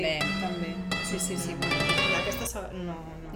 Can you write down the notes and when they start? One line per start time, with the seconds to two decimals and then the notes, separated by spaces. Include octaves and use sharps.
0.21 G3 E5
0.56 F#3
0.91 F#3 E5
1.27 C#3
1.62 E5
1.71 D5
1.80 E5
1.89 D5
1.97 B2 C#5